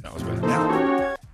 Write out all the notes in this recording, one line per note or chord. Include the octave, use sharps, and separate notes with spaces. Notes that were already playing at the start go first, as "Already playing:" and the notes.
F2 A2 C3
E3 A#3 D#4 A4 C5
C#4 F#4 G4 C#5
G#6